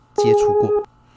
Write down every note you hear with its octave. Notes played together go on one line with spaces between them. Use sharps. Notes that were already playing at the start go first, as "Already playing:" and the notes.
G#4